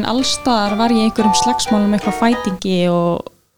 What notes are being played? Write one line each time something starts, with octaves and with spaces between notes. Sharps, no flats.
D4 D5
G4 D5 F5 D6
F#4 B4 D5 A5
A#4 B4 G5
A3 D#4 F#4 A#4
B4 D#5 G#5 A#5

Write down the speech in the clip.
veginn allstar var ég einhverjum slagsmálum eitthvað fætingi og,